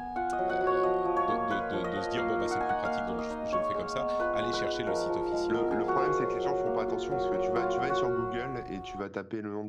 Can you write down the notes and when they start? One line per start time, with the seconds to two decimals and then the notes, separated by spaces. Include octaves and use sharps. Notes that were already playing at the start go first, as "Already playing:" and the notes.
Already playing: B3 G#5
0.16 F4 F#5
0.33 D#5
0.38 F#3
0.50 F#5
0.61 F#3
0.67 C#5
0.83 F3 D#5
1.05 F3
1.17 C#5
1.28 A#3
1.50 F4 B4
1.73 F3
1.84 D#5
1.95 F3
2.18 A#3 F5
2.40 D#4
2.51 F#5
2.61 D#4 G#5
2.69 F#5
2.85 A#3 F5
3.07 A#3
3.19 D#5
3.30 D#4
3.52 G#3 C#5
3.75 G#3
3.97 B3
4.19 F4 B4
4.42 G#3
4.53 B4
4.65 G#3
4.87 F3 A#4
5.09 F3
5.32 G#3
5.54 B3 A#4
5.71 G#4
5.76 F3
5.88 F#4
5.97 F3 G#4
6.05 F#4
6.21 F#3
6.44 F#3
6.66 A#3
6.88 F4
7.11 F#3
7.34 F#3
7.56 F#3 F4
7.79 F#3
7.90 F#4